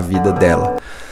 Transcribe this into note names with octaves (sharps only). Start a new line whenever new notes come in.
D3
F#2
B2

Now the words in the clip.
vida dela.